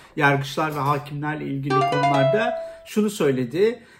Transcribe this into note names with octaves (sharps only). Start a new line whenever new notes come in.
G4
F5
B4
F5
E5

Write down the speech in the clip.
yargıçlar ve hakimlerle ilgili konularda şunu söyledi.